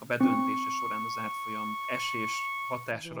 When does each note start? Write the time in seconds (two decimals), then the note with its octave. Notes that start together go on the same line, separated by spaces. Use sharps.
0.21 C4 C#6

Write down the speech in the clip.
a bedöntése során az árfolyam esés hatására